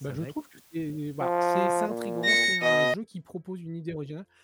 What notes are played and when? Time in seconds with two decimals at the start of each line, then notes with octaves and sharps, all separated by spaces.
1.21 F3
1.88 A#2
2.24 A#6 C#7
2.62 B2 D#5